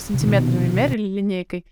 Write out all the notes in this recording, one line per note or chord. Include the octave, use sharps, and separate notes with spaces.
C3
D#3
B2